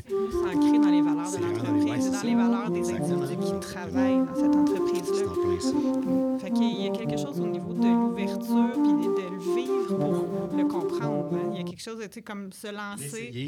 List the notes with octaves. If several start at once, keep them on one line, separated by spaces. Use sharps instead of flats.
G4
F4
D4
G4
F4
C4
D4
C4
A#3
F3
D3
F3
F3
G3
C4
D4
G4
F4
G4
F4
C4
D4
C4
C4
A#3
F3
G3
D3
F3
A#3
G3
A#3
D4
G4
F4
G4
G3
D3
F3
G3
D4
F4
G4
F4
D3
F3